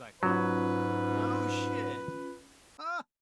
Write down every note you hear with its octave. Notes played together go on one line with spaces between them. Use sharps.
G#2 F#3 C#4 F4 B4